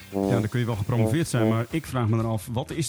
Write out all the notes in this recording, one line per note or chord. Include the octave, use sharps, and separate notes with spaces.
G2
A2
A2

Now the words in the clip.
Ja, dan kun je wel gepromoveerd zijn, maar ik vraag me dan af, wat is